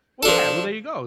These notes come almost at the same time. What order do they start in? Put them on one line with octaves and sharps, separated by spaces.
A4 D4 F3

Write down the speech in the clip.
Well, yeah. Well, there you go.